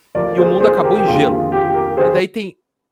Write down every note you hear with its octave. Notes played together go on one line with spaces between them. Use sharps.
D2 D3 F3 A#4 D5
G#4 C5
G#4 C5
G4 A#4
G4
F2 D#3 A#3 D4 F4 G#4
F4
G4
G4 A#4
D#3 G#4 C5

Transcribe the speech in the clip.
e o mundo acabou em gelo. E daí tem